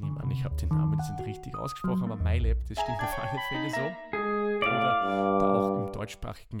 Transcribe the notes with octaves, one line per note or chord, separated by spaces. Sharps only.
D3
C3
D2
D#3
F#5
F#4
D#6
F#3
A#3
E2
A#1
G#4 E5 G#5 A#5
D4 G5 A5 G#6
C#5
B5
D#4
A#3 E5 A#5
G#3 G#4
A2 D5 F5
G2